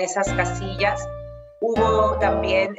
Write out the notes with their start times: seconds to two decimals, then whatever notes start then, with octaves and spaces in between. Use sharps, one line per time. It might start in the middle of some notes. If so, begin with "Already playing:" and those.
0.26 A#1 F4 C5 C#5
0.79 D5
1.76 D#2 D#3 G3 A3 B3 C5
2.20 A2 D#5